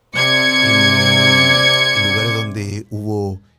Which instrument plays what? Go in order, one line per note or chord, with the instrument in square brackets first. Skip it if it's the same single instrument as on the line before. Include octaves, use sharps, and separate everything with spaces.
[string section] C3 D5 G#6 C#7